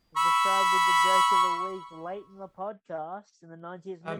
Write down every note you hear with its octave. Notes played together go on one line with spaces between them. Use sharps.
B5 C#6 E6